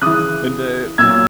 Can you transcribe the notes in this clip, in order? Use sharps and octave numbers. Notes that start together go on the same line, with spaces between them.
C#3 E3 D#6 F#6
A#2 F#3 E6 G#6